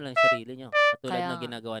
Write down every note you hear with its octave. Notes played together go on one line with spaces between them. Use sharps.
E5
D5